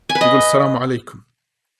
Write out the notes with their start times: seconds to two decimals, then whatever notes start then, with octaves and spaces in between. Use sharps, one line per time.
0.09 G#5
0.15 B4
0.21 D#5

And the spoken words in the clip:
يقول السلام عليكم.